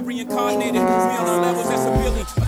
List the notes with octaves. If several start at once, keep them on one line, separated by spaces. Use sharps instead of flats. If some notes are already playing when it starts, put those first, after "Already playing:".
Already playing: B3 C4
G#3 C#4
C4
B3
B3
F#3 A#3
F3
C3 A3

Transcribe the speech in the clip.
reincarnated. We on our levels, that's a Billy, a